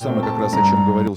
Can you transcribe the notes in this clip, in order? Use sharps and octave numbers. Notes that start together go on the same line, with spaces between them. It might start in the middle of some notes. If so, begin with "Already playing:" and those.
Already playing: A#2 G5
A3 C4
A5
G2 A#5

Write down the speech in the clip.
самое, как раз о чем говорил